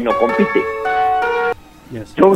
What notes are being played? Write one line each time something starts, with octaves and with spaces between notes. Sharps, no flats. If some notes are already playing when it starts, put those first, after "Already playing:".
C#5
A4
F#5
A#4